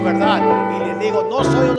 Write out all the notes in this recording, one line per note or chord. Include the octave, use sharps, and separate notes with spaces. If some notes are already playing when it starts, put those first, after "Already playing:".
Already playing: A2 G3
D4 D5
A4
B4
B4
A4
D2 C#3 E3 B4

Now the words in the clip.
¿verdad? Y le digo, No soy un